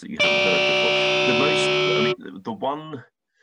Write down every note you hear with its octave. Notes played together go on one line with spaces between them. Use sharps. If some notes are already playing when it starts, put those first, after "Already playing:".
F#4 D5